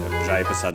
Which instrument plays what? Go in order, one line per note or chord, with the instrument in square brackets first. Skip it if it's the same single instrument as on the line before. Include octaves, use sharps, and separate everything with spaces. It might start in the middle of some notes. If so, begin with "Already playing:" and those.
Already playing: [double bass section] F2
[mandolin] G#4 B4
F#4
B4 D#5 G#5